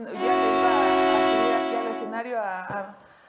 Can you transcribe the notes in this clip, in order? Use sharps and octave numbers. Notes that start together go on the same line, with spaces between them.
C#4 E4 F#4